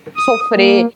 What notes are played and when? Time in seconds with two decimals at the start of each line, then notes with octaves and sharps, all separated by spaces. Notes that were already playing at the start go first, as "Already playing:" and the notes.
0.16 D#6
0.54 A#3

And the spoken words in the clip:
sofrer